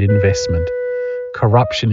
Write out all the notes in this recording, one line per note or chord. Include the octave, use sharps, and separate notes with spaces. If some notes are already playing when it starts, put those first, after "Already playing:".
B4
D5
D#5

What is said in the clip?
investment. Corruption